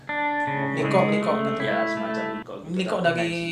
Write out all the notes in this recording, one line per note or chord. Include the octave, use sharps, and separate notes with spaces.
D4
C#3
G#3
A3
E4
A3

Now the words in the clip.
Likok, likok gitu. ya semacam likok gitu Ini kok tapi dari